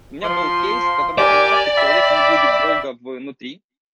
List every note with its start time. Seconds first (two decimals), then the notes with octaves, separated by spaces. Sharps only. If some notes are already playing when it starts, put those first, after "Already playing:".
0.23 F3 C6
1.18 G4 A#4 D5 G#5
1.78 E5 G5 B5